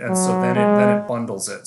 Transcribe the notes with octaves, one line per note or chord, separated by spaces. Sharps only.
F#3
G#3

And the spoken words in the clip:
And so then it then it bundles it.